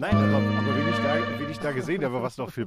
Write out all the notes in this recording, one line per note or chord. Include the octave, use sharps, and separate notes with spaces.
G#2 A#3 D5